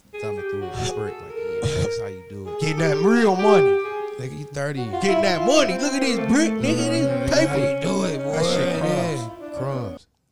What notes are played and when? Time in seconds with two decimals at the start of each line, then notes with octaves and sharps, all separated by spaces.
0.13 G#4
0.37 G4
0.60 F#4
0.83 G#4
1.06 A4
1.29 A#4
2.46 G#4
2.61 A4
2.77 G4
2.92 G4
3.15 F#4
3.31 F#4
3.39 G4
3.84 G#4
4.77 F#4
4.93 F4
5.08 E4
5.23 F4
5.47 E4
5.70 C4
5.86 C4
6.01 A#3
6.16 A3
6.40 A3
6.63 B3
6.78 C#4
6.94 C#4
7.09 C4
7.20 C#4
7.33 C#4
7.44 C#4
8.02 D#4
8.18 C#4
8.33 A#3
8.49 B3
8.60 C#4
8.72 D#4
8.83 F4
8.95 E4
9.41 D4
9.56 C#4
9.72 B3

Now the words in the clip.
thumbing through it, brick like, yeah, man, that's how you do it. Getting that real money. Nigga, you thirty. Getting that money. Look at this brick, nigga. Mm, This nigga, paper. How you do it, boy? That shit Yeah. crumbs. crumbs,